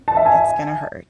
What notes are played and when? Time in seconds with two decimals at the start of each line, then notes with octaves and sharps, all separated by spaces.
0.08 A5
0.17 E5
0.26 G#5